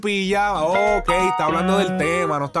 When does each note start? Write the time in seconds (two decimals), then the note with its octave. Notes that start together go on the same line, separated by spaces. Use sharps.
0.75 A#4 F5
1.08 F#5 A#5 D#6
1.49 F#3 F#4
2.03 G4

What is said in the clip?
pijama, ok, está hablando del tema, no está